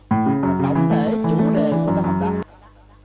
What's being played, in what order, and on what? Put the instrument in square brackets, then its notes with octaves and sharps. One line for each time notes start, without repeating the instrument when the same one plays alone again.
[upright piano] A2
C#3
F#2
C#3
E3
A3
A3
E3
A3
D4
E3
F#2
F#2
G#3